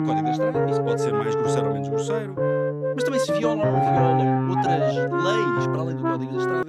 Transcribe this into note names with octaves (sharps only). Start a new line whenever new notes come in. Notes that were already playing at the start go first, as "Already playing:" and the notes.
Already playing: D#3
G5
F#5
C5
C#3 A#4
A4
A#4
A4
G#4
A4
C#3
A4
A#4
D3 C5
C5
B4
C5
D#3 D5
D#3 D5
C3 D#5
C#3 G5
C#3
C3
G#5
C#3 G5
D#5
B4
F4
C3
E4
F#4